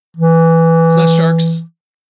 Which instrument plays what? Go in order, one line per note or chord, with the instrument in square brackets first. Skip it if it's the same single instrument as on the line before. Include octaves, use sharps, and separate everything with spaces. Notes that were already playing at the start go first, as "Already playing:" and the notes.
[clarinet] E3